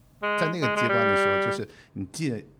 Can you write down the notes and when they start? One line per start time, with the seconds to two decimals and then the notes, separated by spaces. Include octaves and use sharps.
0.23 G#3
0.62 G#3
0.76 G#3
0.89 G3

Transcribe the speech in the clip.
在那个阶段的时候，就是你既